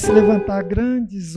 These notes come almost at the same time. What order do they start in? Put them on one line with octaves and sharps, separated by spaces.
G4 G#4 B4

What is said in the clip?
se levantar grandes